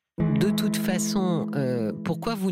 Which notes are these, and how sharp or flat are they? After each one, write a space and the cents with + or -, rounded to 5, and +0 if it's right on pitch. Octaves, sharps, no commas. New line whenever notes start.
E3 +0 G#3 +35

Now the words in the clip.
de toute façon, euh, pourquoi vous